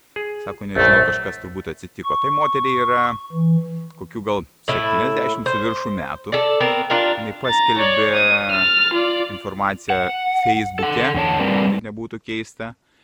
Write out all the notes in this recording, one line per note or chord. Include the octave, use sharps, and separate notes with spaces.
G#4
A#1 F#2 A3
C#6
E3
A2 E4
C5
A4 D5
B3 C4 A#4
D4 F4 G4 A#4
A#5 A6
C#5 D5
D#6
F6 A6
F4 D5
F#5
A4 F#5
E2 D3 C#5 A5
G3 C4 A#4 B4 D5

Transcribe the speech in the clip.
Sako, nežinau, kažkas turbūt atsitiko. Tai moteriai yra kokių gal 70 su viršų metų. Jis paskelbė informaciją Facebook'e, kaip tai nebūtų keista.